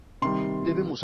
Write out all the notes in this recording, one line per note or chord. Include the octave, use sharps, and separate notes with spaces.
C3 D#3 G3 C6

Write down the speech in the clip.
Debemos